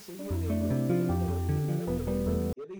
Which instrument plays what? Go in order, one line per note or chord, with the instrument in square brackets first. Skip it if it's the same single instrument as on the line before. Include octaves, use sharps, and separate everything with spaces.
[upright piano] D4
[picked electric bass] F2 [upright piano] E4
[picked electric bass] A3 [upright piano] D4
[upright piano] D4
[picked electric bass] C3 [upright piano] E4
[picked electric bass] F3 [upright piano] F4
[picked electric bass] F2 [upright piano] G4
[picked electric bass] F2
D3
F3
[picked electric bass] E1 [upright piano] B3
[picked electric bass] G3 [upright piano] B3
[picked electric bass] E2 [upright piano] A3